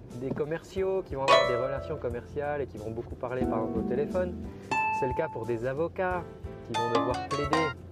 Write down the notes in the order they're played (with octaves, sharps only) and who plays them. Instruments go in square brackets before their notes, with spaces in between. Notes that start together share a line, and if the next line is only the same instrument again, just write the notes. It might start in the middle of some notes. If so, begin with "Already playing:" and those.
[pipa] B4 C#5 D5 E5
[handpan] A#3 B3 E4 F#4 F#5
G3 A3
[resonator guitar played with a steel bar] A5
[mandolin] D#5 A5
[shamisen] C#4 F4 D5
[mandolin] F#4
C#5 E5
[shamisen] C4 [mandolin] F5 F#5 A#5